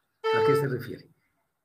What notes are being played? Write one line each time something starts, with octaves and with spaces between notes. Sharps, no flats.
A4